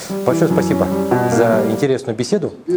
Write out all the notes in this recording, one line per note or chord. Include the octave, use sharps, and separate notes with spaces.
G3
E3
F#2
C#4
G3
B2
A#3
G3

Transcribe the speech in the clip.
Большое спасибо за интересную беседу,